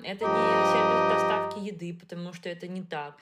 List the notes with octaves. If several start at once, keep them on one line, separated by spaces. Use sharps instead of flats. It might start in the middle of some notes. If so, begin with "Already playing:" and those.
G2 F3 G4 D#5 A#5